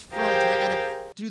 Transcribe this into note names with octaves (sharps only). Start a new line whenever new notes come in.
G4 G#4 A#4 C5 F5 G5